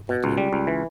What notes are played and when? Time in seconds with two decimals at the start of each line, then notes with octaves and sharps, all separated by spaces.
0.09 B2
0.24 C#2
0.38 G3
0.53 C#2
0.67 E3